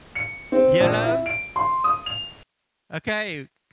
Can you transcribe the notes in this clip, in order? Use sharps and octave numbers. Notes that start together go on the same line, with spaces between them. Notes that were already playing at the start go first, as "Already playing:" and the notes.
C#7
C4
A#1
E4
D7
C6
D#6
F7